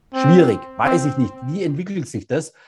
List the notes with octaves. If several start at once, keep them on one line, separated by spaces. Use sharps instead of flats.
C4
C4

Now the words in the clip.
Schwierig, weiß ich nicht. Wie entwickelt sich das?